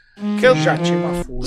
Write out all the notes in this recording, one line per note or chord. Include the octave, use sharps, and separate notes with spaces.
G#3
D#3
F3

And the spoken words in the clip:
que eu- Já tinha uma fuga.